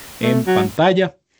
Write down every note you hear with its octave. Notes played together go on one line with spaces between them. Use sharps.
A3
F#3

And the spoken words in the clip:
en pantalla.